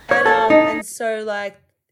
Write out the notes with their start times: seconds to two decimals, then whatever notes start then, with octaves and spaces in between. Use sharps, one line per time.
0.11 C#5
0.26 A4
0.50 D#4